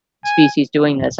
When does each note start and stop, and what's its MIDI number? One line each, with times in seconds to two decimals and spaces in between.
0.25 0.51 80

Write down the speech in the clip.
species doing this.